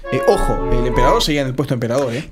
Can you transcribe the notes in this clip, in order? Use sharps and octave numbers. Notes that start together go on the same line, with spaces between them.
F4 C#5
C#4 A4
B2 A4
F3 D#4 B5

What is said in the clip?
Eh, ojo, el emperador seguía en el puesto de emperador, ¿eh?